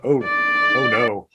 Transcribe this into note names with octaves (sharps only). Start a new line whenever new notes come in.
D5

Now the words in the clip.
Oh, oh no.